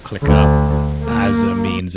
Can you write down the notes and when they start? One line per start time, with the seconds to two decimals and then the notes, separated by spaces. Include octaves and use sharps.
0.23 D2
1.04 A#3